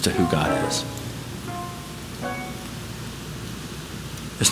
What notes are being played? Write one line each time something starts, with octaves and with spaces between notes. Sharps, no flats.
F4 F#4
C#4 D#4 A#4 E5 G5
G#4 B4
F4
B3 C#5 F#5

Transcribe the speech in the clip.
to who God is. It's